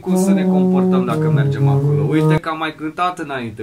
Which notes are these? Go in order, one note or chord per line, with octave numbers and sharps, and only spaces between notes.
F#3
G3
F#3
D#3
C#3
C#3
D3
D#3